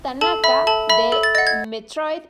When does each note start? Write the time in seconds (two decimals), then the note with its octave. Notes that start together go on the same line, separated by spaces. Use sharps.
0.21 A4 A5
0.44 E5 B5
0.67 A4 A5
0.89 E5 B5
1.12 A4
1.23 A6
1.35 D#5 F#5 A6
1.47 G#6